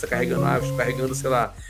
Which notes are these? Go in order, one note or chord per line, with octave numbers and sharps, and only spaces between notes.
F3 D#5
C#3 C#5
C#3 C5
C#3
C#3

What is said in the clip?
você tá carregando, ah, carregando, sei lá,